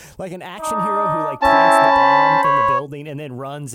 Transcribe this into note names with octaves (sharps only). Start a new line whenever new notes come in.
D4 D#4 D#5
C4 C#4 E4 A5
C5 B5
C#5